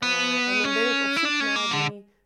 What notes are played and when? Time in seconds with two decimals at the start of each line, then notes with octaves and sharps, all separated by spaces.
0.03 B3
0.64 C#4
1.16 E4
1.25 D4
1.40 C#4
1.56 A#3
1.71 D3